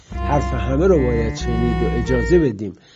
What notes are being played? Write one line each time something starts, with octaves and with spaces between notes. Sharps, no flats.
C2 F#2 F4
D3
B1 E3 F#4
A#1 A#4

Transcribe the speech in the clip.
حرف همه رو باید شنید و اجازه بدیم